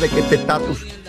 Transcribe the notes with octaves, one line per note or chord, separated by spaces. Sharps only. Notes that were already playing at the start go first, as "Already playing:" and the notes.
C#3 G#3 B3 C#5
B4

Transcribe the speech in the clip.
de que este estatus